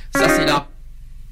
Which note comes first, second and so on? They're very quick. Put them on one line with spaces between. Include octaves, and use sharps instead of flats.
C#4 G4 F4 D#4